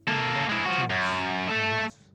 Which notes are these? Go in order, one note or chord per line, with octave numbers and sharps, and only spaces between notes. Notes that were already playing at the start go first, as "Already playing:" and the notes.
A#3 A4
G#3 E4
F3 F#4
F#2
A3 A4